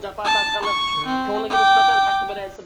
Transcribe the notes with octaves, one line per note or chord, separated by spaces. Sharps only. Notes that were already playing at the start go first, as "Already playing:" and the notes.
A5
C#6
C4
G5 D6